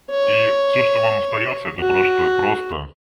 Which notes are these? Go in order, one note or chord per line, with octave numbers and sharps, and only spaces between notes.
C#5
F#4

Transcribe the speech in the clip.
И все, что вам остается, это просто, просто